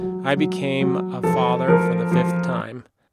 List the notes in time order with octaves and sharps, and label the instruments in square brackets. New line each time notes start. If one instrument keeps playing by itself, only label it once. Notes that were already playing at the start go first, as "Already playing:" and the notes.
Already playing: [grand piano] F#3
F#3
F#3
F3 A4
F3 A#4
F3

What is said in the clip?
I became a father for the fifth time.